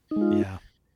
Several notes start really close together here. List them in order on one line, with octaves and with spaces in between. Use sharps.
D#4 G#3 F4